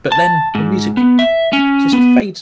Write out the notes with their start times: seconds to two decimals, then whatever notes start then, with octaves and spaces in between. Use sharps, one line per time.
0.12 A5
0.55 G#2
0.97 B3
1.19 E5
1.53 C#4
1.93 B3